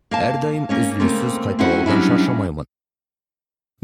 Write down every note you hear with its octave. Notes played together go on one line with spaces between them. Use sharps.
A#3 F5 A5
A#3 C#4 C#5
C#3 A3 A#3 C4
C4 C#4 E4 F#4 C5 F#5
F#3 G3 C#4 D4 E4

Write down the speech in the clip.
әрдайым үзіліссіз қайталаудан шаршамаймын.